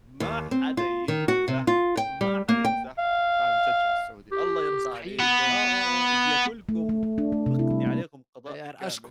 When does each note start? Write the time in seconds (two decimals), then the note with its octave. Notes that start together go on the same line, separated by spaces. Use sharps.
0.20 D#2
0.51 C4
0.77 F4
1.08 D#3
1.28 F#4
1.48 C3
1.67 F4
1.97 G5
2.21 G3
2.49 A#3
2.65 G5
2.98 F5
4.32 G4
5.19 B3
6.69 A3
6.89 A3
7.03 A3
7.18 D4
7.32 A3
7.46 C3
7.59 E4
7.71 G3
7.87 A#3